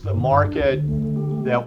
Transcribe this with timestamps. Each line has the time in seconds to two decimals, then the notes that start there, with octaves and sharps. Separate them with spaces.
0.04 G2
0.18 D3
0.31 G2
0.46 D4
0.60 D2
0.73 D3
0.88 A3
1.03 D3
1.16 G4
1.31 A3
1.45 A3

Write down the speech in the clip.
the market that